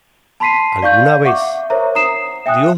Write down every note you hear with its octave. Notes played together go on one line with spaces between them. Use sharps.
A5 B5 C6 B6 C7 D#7
D5 F5 C#6 G6
E5 F#5 C#6 D6
A#4 C5 C#5 E5 A#5
A#5 D#6 C7 E7
E5 G5 G#5 D#6 F#6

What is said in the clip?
Alguna vez Dios